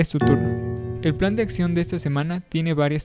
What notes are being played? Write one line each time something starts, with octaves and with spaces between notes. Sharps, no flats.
E2 G2 A#2 F#4 A6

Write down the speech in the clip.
es tu turno. El plan de acción de esta semana tiene varias